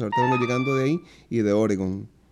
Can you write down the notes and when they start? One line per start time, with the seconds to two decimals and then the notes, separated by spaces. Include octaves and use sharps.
0.12 A#5
0.22 A5
0.32 D#6
0.42 D6